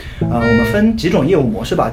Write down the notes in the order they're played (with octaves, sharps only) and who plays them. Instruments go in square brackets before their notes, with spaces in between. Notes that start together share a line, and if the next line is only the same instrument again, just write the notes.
[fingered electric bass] A2 E3
[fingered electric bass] C2 A2 [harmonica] A#4